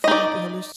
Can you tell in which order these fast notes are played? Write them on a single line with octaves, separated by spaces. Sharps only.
D#5 D#4 D5